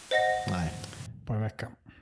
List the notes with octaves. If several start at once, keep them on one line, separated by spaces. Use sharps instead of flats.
C5 D#5 F#5 A#6